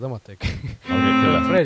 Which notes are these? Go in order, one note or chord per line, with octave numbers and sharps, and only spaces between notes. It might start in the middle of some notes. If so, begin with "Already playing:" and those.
A2 C4